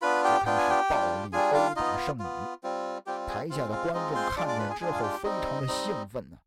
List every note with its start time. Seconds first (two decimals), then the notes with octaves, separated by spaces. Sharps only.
0.02 B3 D4 F4 B4 B5
0.24 G4 G5
0.46 B3 D4 F4 G5
0.58 G#5
0.70 G4 G5
0.90 G3 D4 F4
1.32 G3 D4 F4 G#4 G#5
1.54 F4 F5
1.76 B3 D#4 F4 D#5
2.20 B3 F4
2.63 G3 C4 F4
3.06 G3 C4 F4 G4 G5
3.29 G#4 G#5
3.50 G#3 C4 F4 F5
3.72 F4 F5
3.93 G#3 C4 D#4 F4 D#5
4.15 C5 C6
4.37 G#3 D4 F4 D5 D6
4.48 D5 D6
4.59 B4 B5
4.70 G#4 G#5
4.80 G#3 D4 F4 G#4 G#5
4.95 F5
5.03 G4 G5
5.24 G3 C4 D#4 D#5
5.68 G3 C4 D#4